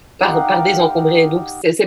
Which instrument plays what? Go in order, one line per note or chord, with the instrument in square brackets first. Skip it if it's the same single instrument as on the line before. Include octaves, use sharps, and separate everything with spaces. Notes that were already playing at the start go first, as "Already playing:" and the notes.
[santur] D#4 G4 F5 F#5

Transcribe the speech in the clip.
par, par désencombrer. Donc ces,